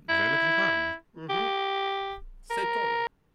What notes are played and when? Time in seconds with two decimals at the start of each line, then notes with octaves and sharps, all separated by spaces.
0.09 E4
1.30 G4
2.50 A#4